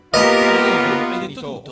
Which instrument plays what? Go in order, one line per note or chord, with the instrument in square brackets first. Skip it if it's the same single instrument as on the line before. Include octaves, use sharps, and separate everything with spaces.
[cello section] A#3 G4 A#4 [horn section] B3 F4 [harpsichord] D#5